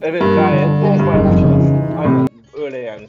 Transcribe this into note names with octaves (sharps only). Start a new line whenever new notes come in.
G2 A#3
F3
D3
D3
G3
G2 G3
F#1 G#2
F2
C#3
E3
E3
E3
A2 C3